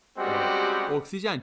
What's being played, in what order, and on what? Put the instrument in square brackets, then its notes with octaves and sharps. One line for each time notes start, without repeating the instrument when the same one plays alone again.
[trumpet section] G3 G#3 C4 C#4 F#4 G4